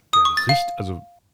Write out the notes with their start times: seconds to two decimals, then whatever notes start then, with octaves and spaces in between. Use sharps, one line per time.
0.13 D#6
0.25 C#6
0.37 A6
0.49 F5